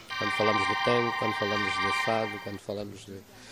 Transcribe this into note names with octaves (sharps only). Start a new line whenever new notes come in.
G5 A#5 C6 D6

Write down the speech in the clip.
Quando falamos de tango, quando falamos de fado, quando falamos de,